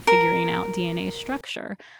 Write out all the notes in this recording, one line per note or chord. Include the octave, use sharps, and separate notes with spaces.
A#4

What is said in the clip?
figuring out DNA structure.